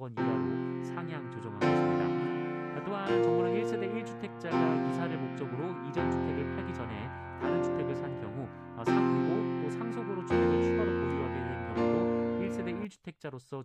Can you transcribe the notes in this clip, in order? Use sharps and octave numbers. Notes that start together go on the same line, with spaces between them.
C3 F3 C4
D3 F3 C4 F4
A#2 A#3 F4
C3 F3 C4 F4
F2 C3 F3
C3 F3 D4 F4
C3 F3 C4
F2 F3 A#3
A#2 A#3 D4 F4